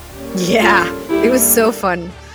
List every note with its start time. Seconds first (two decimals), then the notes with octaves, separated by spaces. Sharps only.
0.14 G3 A#3 C#4
0.62 F4 A4
1.09 D3 G3 A#3 E4 G4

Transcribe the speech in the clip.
yeah, it was so fun.